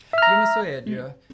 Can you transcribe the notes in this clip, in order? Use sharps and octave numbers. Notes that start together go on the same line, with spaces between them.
E5 A#5 F6